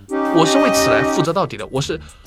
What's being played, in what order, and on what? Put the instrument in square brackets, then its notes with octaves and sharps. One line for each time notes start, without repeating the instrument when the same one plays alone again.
[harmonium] C#4 D#4 G4
[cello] D#5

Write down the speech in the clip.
我是为此来负责到底的，我是